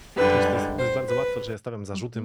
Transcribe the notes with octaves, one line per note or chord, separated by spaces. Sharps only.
F#2 D3 G3 B4
C5
B4